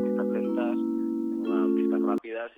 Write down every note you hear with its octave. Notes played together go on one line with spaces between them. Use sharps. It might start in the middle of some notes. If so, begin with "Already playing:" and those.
Already playing: G#3 B3 D4 F#4 B4
A#3 C#4 E4
A3 C#4 F4 A4